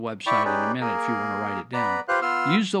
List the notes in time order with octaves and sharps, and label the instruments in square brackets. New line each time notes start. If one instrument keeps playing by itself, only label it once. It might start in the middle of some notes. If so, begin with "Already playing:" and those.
[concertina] E4 D5 G5 B5 C#6
C#4 D#4 G4 G#4 B4 D5
A#3 G#4 A#4
B3 B4 D5 A#5 B5
F4 G4 B4 C5 F5 F#6
B3 F4 C6 E6 F6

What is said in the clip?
website in a minute if you want to write it down. Use the